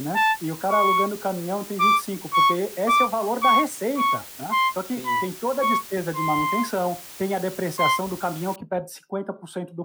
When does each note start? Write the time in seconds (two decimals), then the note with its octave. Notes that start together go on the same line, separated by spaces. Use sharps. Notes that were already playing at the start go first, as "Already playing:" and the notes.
0.15 A5
0.71 C#6
1.80 D6
2.34 C#6
2.88 D6
3.43 C#6
3.98 C#6
4.52 C6
5.06 B5
5.61 C#6
6.16 C6
7.79 C6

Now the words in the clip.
né? E o cara alugando o caminhão tem 25, porque esse é o valor da receita, né? Só que Sim. tem toda a despesa de manutenção, tem a depreciação do caminhão que perde 50% do